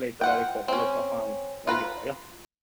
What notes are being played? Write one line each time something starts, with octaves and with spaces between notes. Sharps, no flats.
F4 F#5 G5
C4 C#4
F4 B4 A#5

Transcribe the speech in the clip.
lite där i kvalet. Vad fan, vad gör jag?